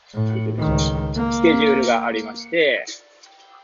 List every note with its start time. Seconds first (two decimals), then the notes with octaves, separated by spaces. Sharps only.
0.14 A2
0.58 C#2 D#3
1.16 A#3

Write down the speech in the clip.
なんて言うんでしょう、スケジュールがありまして、